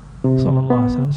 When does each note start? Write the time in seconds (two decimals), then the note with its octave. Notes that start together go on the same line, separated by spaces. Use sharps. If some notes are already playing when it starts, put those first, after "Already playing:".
0.24 C3
0.70 B3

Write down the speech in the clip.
Sallallahu alaihi wasallam.